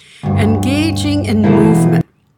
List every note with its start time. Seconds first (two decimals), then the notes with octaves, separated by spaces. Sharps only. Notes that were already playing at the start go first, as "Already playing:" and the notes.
0.23 D2 G2
1.44 B2 E3 A3 A#3 E4